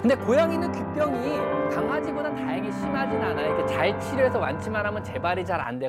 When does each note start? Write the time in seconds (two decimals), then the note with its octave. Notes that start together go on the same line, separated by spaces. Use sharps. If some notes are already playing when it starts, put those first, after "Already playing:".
Already playing: G1 E2 G4
0.19 G3
0.46 F2
0.72 E3
0.99 F3 F4
1.13 G4
1.25 D2 B4
1.34 D5
1.39 C5
1.52 D3 C5
1.78 D2 A4
2.04 D2
2.30 C3
2.56 G3
2.83 D2
3.09 G1 A4
3.23 G4
3.36 G1 C5
3.50 C5
3.63 G1
3.89 G1
4.15 F1